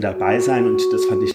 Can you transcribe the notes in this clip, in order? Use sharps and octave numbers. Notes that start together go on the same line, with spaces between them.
F#4